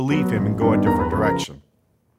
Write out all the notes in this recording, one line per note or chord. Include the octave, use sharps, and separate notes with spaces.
F#3 B3
A1
G2 D#3 G3 B3
E2 A#4 A#5
B4 B5
C#3 F3 B4 B5
A#4 A#5